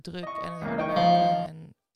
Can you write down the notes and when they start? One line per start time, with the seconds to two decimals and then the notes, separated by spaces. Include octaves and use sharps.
0.23 D#5 C#6
0.61 C#2 A#3
0.78 D#4 G5 C#6
0.96 F3